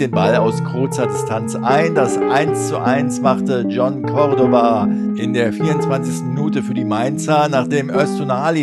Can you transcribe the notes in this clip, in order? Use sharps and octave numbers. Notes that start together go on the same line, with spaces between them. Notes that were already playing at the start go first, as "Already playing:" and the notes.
Already playing: A3
E3 A4
A#4
A4
C3
C3 A4
G#4
A4
A3
G3 G#4
G4
D4 G4
G#4
A#2 G4
B3
G3
D4
A#2 A4
G#4
G4
B3 G#4
G#3
D#4
E3 G#4
A4
G#4
B3
G#3
D#4
E3
B3
G3 G4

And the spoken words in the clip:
den Ball aus kurzer Distanz ein. Das 1 zu 1 machte John Cordoba in der 24. Minute für die Mainzer, nachdem Östonali